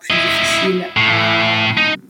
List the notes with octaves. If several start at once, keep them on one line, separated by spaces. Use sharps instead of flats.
E4 D#5
A2
D#4